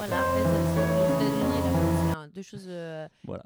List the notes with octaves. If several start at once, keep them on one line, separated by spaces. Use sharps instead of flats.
F2 C5
E3
A3 C#5
C#3
F2
E3